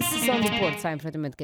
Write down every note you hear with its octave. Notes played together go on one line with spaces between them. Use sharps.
F4
D#4
A#3
G#3
G#3
A#3
G#3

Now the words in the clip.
se são do Porto, sabem perfeitamente